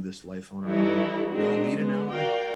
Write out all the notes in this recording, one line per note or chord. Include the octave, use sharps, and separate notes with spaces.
E3 G3 D#4 E4 A4 C#5
G#3 A#3 C4 D4 D#4 F#4
G#3 B3
F#4 A#4 D5 F5 G5